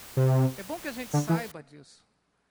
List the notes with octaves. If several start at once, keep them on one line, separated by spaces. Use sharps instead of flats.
C3
D3
E3